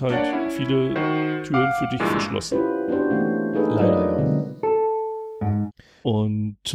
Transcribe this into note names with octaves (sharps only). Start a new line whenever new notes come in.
A#3 D4 C#5 D5 F#5
C#4 E4
D#3 F#4 C5
F5 F#5 D6
G2 A#2 E3 G#3
C#4 E4 F4 G4 B4 C5
B3 D4 F#4 G4 C5
E3 A3 A#3 C#4
A#3 D4 D#4 G#4 A4 B4
F#3 F4 A#4 B4 D5 D#5
B2 D3 G#3 C4
A4
G#2